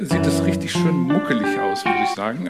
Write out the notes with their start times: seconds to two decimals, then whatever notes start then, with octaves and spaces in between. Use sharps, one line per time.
0.11 F#2 E3
0.75 F3
1.10 D4
1.44 G4
1.86 F4 F#4 G5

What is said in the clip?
sieht es richtig schön muckelig aus, muss ich sagen.